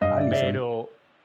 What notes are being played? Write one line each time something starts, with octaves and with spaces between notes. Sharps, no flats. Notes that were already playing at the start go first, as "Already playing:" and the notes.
G2 D#5 F5
D5 E5
D5 E5